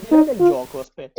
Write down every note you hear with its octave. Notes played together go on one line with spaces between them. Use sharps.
D#4
F4